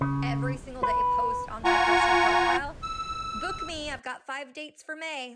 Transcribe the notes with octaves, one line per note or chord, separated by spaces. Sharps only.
C#3
B4
F4 F#5 G#5 A#5 C#6
E6